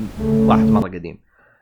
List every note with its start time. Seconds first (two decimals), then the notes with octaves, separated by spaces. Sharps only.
0.15 D2 C#3 A3